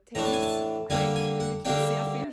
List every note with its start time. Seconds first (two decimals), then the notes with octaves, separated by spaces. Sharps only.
0.15 A2 E3 A3 D4 A#5
0.25 A5
0.33 G#5
0.42 A5
0.90 D3 G3 A#3 D4 G#5
1.16 G#5
1.40 F#5
1.65 D3 G3 A#3 D4 G5